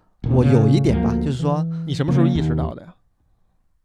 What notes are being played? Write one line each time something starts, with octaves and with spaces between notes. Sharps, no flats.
E1 A#2
A2 C#3
D2 F3 G#3 A#3
E3
C#3 A#3
D#2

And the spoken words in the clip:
我有一点吧，就是说你什么时候意识到的呀？